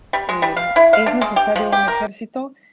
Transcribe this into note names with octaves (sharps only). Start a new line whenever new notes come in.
G3
G#3
G3
F5
E4
F5
D4
G#3
G4
F3
G4
A#4